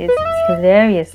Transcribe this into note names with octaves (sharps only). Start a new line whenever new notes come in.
B4
D#5
E5